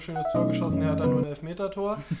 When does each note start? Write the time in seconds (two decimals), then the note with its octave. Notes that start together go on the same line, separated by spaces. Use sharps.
0.16 F#5
0.25 E5
0.34 B2 F#3 A3 C#4 D#4 D#5
0.69 F#2 E3 A3 C#4
1.04 C#3 F#3 B3 B4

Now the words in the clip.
schönes Tor geschossen, er hat dann nur ein Elfmeter-Tor.